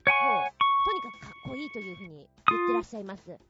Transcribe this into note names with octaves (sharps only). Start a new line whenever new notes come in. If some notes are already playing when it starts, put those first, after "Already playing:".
C#5 F#5 G#5 C#6
C#6
F4 D#6